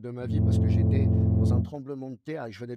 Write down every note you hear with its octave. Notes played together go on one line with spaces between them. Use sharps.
F2 A2